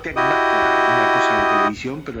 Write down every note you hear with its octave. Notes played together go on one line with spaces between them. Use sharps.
E4 F#4 G4 D#5 D#6